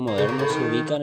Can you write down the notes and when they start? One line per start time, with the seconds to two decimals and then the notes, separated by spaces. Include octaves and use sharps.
0.07 A#3
0.18 C#3
0.29 A#3
0.39 A2
0.50 D#3